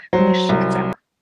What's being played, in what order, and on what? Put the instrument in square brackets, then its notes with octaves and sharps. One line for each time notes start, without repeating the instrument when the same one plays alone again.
[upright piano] F#3 C5
C2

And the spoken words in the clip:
w niższych cenach.